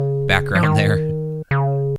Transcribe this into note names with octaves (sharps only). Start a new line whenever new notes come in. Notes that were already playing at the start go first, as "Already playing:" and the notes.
Already playing: C#3
F3
D#3
C#3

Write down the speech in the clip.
background there?